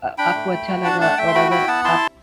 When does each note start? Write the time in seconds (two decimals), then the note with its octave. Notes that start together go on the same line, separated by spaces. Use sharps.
0.18 D4 G5 B5
0.35 A3
0.52 A3
0.68 F#4
0.84 D4 F#5 A5
1.01 A3 F#5 A5
1.17 A3 E5 G5
1.27 C6
1.34 F#4 G5 B5
1.51 E4 G5 B5
1.68 B3 F#5 A5
1.85 E4 A5 C6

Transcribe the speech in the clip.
आपको अच्छा लगा और अगर आप